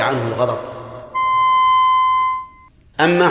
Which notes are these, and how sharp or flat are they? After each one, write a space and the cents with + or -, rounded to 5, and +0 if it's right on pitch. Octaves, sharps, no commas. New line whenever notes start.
C6 -25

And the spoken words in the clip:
عنه الغضب. أما